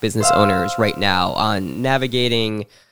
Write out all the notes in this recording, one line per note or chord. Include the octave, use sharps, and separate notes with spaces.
C5 E5 F5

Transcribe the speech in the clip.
business owners right now on navigating